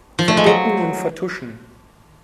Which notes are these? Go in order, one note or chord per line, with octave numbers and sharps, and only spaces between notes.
F3
A3
G#3
F#3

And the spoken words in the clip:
verdecken und vertuschen